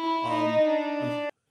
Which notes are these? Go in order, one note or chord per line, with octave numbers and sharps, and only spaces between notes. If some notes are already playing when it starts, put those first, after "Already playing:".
Already playing: E4
D#4
D4